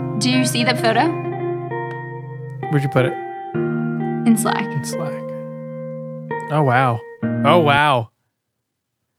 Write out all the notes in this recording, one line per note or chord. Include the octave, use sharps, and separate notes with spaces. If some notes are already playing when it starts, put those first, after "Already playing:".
Already playing: C3 D#3 C4 F4
D#4
D#4
F4
G4
F4
F4
G4
F4
A#4
G4
F4
G4
D#3 A#3 F4
G4
A#4
C5
A#4
A#2 A#3 D#4
F4